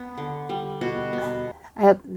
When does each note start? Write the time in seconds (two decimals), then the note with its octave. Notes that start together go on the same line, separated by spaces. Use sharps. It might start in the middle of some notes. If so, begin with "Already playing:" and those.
Already playing: B3
0.18 D3
0.49 G3
0.81 B2 F#4
1.13 B3